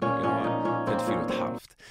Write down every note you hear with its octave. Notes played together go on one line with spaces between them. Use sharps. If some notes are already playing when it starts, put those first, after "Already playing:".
A#2 C#4
F3 C#4
A#2 D#4
A#2 C#4
A#3 C4
A#2 C#4
F#3 C4